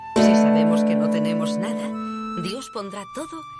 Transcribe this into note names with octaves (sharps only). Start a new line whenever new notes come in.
D3 E3 A3 D#5